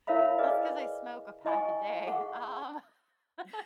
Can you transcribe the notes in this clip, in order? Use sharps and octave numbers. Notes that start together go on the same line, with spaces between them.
E4 A#4 C#5 E5 F5 B5
G#4 B4 D5 D#5 G#5
E4 D#5 G5 G#5 C#6
G#4 F#5 C#6